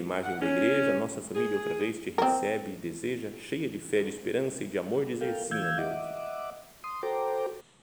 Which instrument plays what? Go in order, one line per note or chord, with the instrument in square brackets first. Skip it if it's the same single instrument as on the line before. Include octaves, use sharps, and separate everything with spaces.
[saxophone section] F#5
C#4
G#4
[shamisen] C4 A#4
[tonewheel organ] A4 A#4 F5 G5
E3 F5 E6 G6 G#6
D#5 E5 F#5 D6
C6 D#6
F#4 A4 C5 G5 A#5 D6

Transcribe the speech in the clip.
imagem da igreja, nossa família outra vez te recebe e deseja, cheia de fé, de esperança e de amor, dizer sim a Deus.